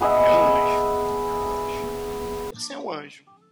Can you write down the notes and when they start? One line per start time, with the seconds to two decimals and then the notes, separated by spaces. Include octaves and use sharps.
0.01 B3 G#4 D#5 E5